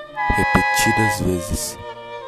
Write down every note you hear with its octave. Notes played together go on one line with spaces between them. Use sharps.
G#5 B5